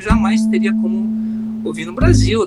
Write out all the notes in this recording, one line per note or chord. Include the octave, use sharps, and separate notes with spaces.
A3
G#1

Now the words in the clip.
jamais teria como ouvir no Brasil,